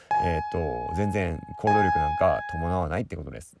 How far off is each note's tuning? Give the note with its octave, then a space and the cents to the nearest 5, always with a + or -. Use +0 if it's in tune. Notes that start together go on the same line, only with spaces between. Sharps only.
G#5 +15
G#5 -5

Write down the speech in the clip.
えっ、ー、と、全然行動力なんか伴わないってことです。